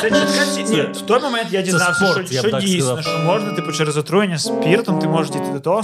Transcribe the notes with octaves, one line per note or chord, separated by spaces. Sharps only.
G3 C#4 D4 C#6 G6
F6
D3 E3 D5 G#5 D#6 C#7 D#7
C3 A3 A#3 C4 A#4
D#3 F#3
F#3 G#3 C#4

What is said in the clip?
це чітка ці- Ні, в той момент я дізнався, спорт, що, я що дійсно, сказав. що можна, типу, через отруєння спіртом ти можеш дійти до того,